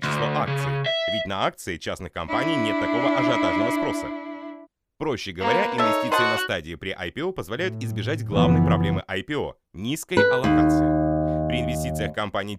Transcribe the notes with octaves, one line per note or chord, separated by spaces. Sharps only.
D2
C#3
E5
D4 E4
A#3 B3
D#4 A4 C#5 E5
F#4 C5 D#5 F#5 A5
A2
F#1 E3 F3 B3
B4
D#2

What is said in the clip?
число акций, ведь на акции частных компаний нет такого ажиотажного спроса. Проще говоря, инвестиции на стадии при IPO позволяют избежать главной проблемы IPO– низкой аллокации. При инвестициях компаний